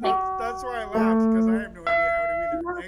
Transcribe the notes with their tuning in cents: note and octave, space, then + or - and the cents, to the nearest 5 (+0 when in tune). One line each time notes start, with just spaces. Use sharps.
F#4 +40
A3 +25
E5 +40